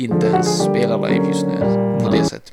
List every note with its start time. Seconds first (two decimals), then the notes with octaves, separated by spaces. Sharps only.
0.08 D3 F3 G#3
0.22 A4
0.33 F#4
0.46 G#4
0.60 D3 G3 A#3 G4
1.09 D3 F#3 A#3 C#4
1.60 A#2 G3 A#3
2.10 E3 G#3 C#4